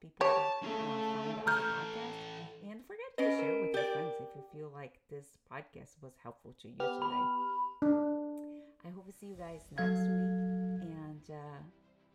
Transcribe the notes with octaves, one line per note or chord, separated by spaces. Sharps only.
G4 C#5 A5
A3 C#4 G#4
E3 A4 A#5 F6 G6
C#4 B4 D#5 D7
A#4
G4 D5
B3 G4 F6
B5
D4
F#3 A4 F5 G#6